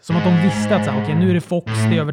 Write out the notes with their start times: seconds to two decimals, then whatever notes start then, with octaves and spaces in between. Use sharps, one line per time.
0.10 G#2
1.67 A2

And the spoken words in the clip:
Som att de visste att så här, okay, nu är det Fox, det är över